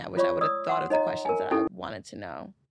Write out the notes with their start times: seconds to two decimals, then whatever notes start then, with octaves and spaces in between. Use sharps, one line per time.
0.17 F4 C#5 D5 C#6
0.41 D5 D#6 E6
0.69 F#5 C6
0.90 D#4 C#5 D#5 A#5
1.25 A#4 G#5
1.51 C#4 D#4 E4 G4 A4